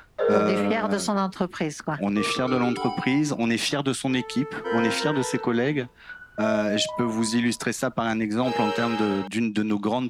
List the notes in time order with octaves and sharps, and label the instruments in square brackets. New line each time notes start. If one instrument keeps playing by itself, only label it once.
[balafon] G#4 A#4 C5 D5 D#5
[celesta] A#4 D6
[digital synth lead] A4
[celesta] D4 G4 [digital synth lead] A#4
[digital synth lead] A4
[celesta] F#5 G5 [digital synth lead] B5
[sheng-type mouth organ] A4
C4 F4 A#4 B5 G6
A#4 A#5 G6
A4 B4 A5
[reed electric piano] F#6
D#5
B5
[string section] G#4 A#4 C#5 E6 G6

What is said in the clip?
On est fier de euh, son entreprise, quoi. On est fier de l'entreprise, on est fier de son équipe, on est fier de ses collègues. Euh, je peux vous illustrer ça par un exemple en termes d'une de, nos grandes